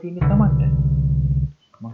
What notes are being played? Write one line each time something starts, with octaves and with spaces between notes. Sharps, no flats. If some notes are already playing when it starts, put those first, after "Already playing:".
C2 D3 E3